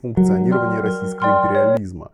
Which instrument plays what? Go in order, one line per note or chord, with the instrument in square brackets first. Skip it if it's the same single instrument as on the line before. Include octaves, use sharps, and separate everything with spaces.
[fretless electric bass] F#3 [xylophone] A#4
[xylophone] D5 G5 C6 F6
A#4
D5 G5 C6 F6
C#5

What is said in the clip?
функционирование российского империализма.